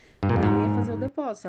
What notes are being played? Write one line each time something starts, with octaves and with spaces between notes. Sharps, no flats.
G2
A#2
F2
G#2